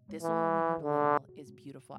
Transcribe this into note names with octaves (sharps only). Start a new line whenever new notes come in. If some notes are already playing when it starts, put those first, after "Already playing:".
E3
D3